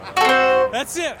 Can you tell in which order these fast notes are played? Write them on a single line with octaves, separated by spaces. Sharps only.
F#4 A4 C4 C5